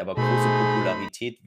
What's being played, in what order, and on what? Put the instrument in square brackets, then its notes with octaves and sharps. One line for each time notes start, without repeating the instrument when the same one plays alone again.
[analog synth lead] B2 [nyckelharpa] A3 C5 [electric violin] D#4 B5 [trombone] G#4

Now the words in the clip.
aber große Popularität,